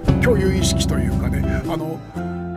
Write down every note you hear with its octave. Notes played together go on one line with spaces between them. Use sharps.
C2 F2 C#3 F#3